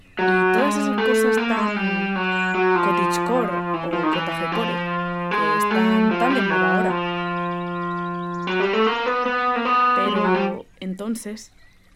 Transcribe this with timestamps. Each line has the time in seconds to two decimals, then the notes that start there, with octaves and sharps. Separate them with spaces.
0.19 F#3
0.58 G#3
0.98 A3
1.37 A#3
1.57 G#3
1.76 G3
2.16 F#3
2.55 F#3
2.75 F3
3.74 E3
3.93 F3
4.03 D#3
4.13 E3
4.52 F3
5.31 G#3
5.71 A3
6.11 F3
6.30 G3
6.50 F#3
6.89 F3
8.47 F#3
8.60 G3
8.73 A3
8.86 A#3
9.06 B3
9.25 B3
9.56 A#3
9.65 B3
10.05 G#3
10.15 G#3
10.24 F#3
10.35 G3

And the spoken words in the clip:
y todas esas cosas tan cottagecore o cottagecore que están tan de moda ahora. Pero entonces